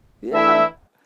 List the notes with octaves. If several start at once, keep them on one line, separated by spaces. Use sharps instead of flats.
E3 A3 D4 E4 E5